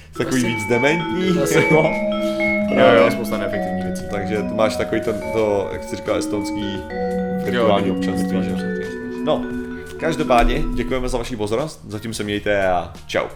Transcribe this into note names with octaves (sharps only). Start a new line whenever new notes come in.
E4 F#4
A3
A3
E4 F#4
G#4
E4
B4
A3
C#5
G#3 D#5
E4
G#3
C#4 E5
G#3
E5
E4
D#5
F#3 C#5
F#4
F#3
B3 D#5
F#3
F#4
A3 C#5
F#4
A3
D#4
A3
F#4
F#3 B4
F#4
F#3
C#4
F#3
F#4
F#4 A4
B3
B3
F#4
F#4
B3
E4
B3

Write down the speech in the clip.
takový Asi- víc dementní, asi- jako. Jo, Právě. jo, spousta neefektivních věcí. Takže to máš takový ten, to, jak jsi říkal, estonský virtuální Jo, občanství, virtuální že? jo? občanství. No, každopádně děkujeme za vaši pozornost, zatím se mějte a čau.